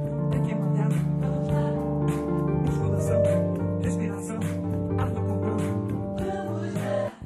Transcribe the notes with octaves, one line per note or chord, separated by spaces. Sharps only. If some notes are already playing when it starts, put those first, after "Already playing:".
Already playing: D3
A#3
F3
A3
D3
A3
D3
D2
G3
D3 A#3
D2 C4
D3 F4
F3 F4
G4
F3
A#4
G2
D#5
G2 D5
F3 C5
G2 A#4
F3
F3
G2
G2 A4
G2 G4
G2 A4
G3 F4
A2
G3
G3 G4
A2
F5
A2 D#5
D5
C5